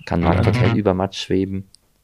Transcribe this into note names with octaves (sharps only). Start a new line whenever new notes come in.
F2
F#2
G#2
B2
A#2